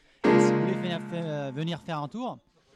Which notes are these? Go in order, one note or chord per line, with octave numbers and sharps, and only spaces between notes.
C#3 F3 G#3 A#3 D4 D#4